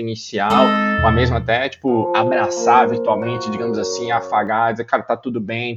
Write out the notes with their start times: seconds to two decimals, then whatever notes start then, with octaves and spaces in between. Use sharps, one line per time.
0.50 G#3 C4 D#4 A4
0.98 E2 B2 F3
1.88 F3
2.56 A#3
3.22 F#4
3.55 F#2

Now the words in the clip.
inicial, ou mesmo até, tipo, abraçar virtualmente, digamos assim, afagar, dizer, cara, tá tudo bem,